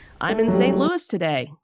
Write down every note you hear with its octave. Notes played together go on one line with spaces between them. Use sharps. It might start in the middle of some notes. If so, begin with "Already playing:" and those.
A3
F#3
G3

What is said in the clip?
I'm in St. Louis today.